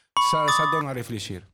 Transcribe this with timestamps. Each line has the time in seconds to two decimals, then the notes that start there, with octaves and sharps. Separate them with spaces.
0.17 B5 C#6
0.48 D6 D#6 A6